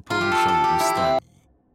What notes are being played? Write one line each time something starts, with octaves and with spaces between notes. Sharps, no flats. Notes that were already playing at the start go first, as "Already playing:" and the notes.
F4
G4
A4
A4
G4
E4
C4